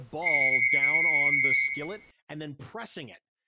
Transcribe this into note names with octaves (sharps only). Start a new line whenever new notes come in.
C7 C#7